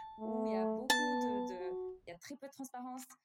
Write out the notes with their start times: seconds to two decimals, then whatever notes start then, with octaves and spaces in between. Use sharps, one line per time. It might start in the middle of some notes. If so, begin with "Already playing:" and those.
Already playing: A5
0.19 A3
0.90 B3 A5
1.60 F#4